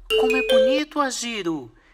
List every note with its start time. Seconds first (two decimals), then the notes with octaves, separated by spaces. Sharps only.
0.10 A4 F7
0.30 D#7
0.49 C5 G7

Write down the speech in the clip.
Como é bonito, Agiro!